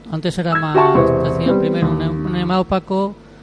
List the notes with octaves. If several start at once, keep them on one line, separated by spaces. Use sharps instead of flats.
E6 G#6
F#4 G4 E5 G5 A5 C#6
E1 C3 E3 C4 C5 C#6
G3 B3 C4
D#2